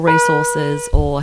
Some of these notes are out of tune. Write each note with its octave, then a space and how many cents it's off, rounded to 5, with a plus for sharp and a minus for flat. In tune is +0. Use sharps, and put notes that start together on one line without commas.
B4 -45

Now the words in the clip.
resources or